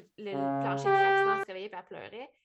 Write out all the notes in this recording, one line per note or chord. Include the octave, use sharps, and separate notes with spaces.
C#3
G4